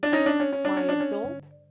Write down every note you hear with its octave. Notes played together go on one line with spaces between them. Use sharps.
D4
C#4 D#4
D4
C#4
C#4
D4
C#4
D4
C#4